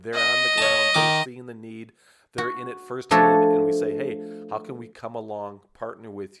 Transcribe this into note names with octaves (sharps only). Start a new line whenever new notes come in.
D#5
C#5 A5
D#3 D6
F#4
F3 A3 D4 F#4 A4 C#5